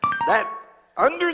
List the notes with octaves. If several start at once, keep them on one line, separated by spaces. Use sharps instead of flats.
D6
G6
A#5
C#6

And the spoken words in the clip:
that under